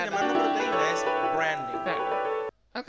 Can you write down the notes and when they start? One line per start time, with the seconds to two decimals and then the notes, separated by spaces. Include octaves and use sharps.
0.13 G4
0.21 D4 F#4
0.34 E4 G4
0.60 G4 B4
0.72 A4 C#5
1.06 G4 B4
1.23 E4 G4
1.73 E4 G4
1.86 A4 C#5
1.99 G4 B4
2.11 B4 D5
2.24 A4 C#5